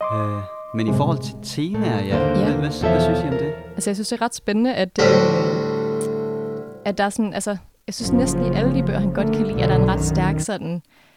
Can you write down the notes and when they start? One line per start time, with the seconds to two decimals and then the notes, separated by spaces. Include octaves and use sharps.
0.01 D#5 C6 D6
0.88 F#2 A2 C3 G#3
1.74 A#2 A3
2.10 D#2 D3 A#3 B4 C5
2.81 E2 B2 F3 A4 C#5 E5
3.32 A#4
4.99 D2 A2 G3 F#4 C5 B5
8.01 F#1 A2 C#3 F3
9.13 D3 A3 A#3
9.52 B1 B2 D3 F#3
9.89 F#2 D#3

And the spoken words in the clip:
Øh, men i forhold til temaer, ja. ja. Hvad, hvad, hvad synes I om det? Altså, jeg synes, det er ret spændende, at, øhm, at der er sådan, altså, jeg synes næsten i alle de bøger, han godt kan lide, at der er en ret stærk sådan,